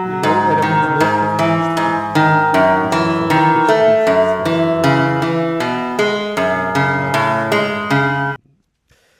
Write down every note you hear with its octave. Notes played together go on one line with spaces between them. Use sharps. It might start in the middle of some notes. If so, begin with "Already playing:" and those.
Already playing: F#3
G#2
D#3
G#2
E3
G#2
D#3
F#2
E3
D#3
A3
F#2
E3
C#3
E3
B2
G#3
F#2
C#3
A2
G#3
C#3